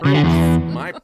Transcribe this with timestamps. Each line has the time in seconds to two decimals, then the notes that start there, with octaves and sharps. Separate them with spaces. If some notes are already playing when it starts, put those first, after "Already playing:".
0.05 C#3
0.14 D3
0.24 E2